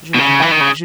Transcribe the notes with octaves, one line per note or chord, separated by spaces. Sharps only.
B2
C#3
E3
D#3
C#3